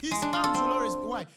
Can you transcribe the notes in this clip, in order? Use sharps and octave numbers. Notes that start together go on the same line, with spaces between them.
G#3
D4
F4
A4
C4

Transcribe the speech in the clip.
His arms will always be. Why?